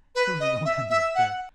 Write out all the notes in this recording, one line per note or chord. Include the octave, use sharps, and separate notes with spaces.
B4
D#5
E5
E5
F#5